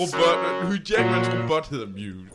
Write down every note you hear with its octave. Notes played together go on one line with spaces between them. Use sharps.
F#2 F#3
A#2 F#3